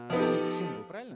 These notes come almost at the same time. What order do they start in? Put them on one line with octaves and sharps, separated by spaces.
F3 B3 D#4 G4 A4